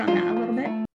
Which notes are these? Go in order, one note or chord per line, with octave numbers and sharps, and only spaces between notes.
F3 F4
F3
A3